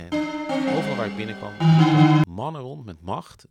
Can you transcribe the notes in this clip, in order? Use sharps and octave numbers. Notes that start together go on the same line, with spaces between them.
D4
C4
G3
D#3
D3
D3